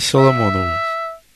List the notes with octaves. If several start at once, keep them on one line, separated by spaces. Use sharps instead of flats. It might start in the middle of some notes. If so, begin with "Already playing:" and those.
E5